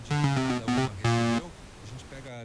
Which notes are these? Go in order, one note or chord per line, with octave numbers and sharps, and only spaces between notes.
D3
C#3
C3
B2
B2
C3
A#2